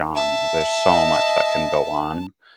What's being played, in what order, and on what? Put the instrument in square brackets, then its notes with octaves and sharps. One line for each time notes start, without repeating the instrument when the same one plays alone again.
[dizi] E5 [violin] A5
[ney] D#5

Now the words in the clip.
on. There's so much that can go on